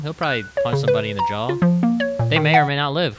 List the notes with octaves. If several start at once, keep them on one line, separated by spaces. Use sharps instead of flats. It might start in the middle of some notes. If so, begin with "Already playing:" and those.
F#6
C#5
C#3
B4
A#5
F4
F3
A#3
C#5
A#2
D#3
F#5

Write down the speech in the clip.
He'll probably punch somebody in the jaw. They may or may not live.